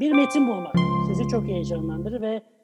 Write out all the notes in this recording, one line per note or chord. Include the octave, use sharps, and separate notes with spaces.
C5 G5 D6
C#2 F3 C6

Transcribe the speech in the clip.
bir metin bulmak sizi çok heyecanlandırır ve